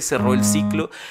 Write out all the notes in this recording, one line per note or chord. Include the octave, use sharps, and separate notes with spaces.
G#2 G#3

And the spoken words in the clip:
cerró el ciclo,